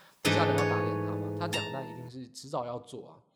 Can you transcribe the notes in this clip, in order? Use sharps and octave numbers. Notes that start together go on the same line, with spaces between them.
G#2 E3 A3 D4 D#4 C5
C#5
A5 A#5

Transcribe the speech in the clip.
底下人要打脸他吗？他讲，但一定是迟早要做啊。